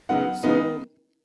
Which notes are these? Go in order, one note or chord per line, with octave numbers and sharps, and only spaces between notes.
C#3 F#3 B3 D#4 F#5
C#3 G#3 B3 D#4 D#5